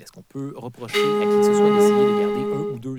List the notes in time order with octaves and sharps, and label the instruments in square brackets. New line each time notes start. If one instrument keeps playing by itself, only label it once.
[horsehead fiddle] G#3 [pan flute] G#4